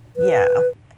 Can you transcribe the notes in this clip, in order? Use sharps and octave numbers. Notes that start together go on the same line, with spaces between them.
B4